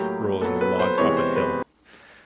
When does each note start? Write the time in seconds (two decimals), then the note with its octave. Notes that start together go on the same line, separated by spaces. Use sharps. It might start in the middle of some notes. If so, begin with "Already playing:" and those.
Already playing: A2 F#3 A#3 G4
0.41 A#2 F#3 B3 A4
0.61 B4
0.79 C5
0.98 E2 C3 E3 G#3 C#5
1.17 C5
1.36 B4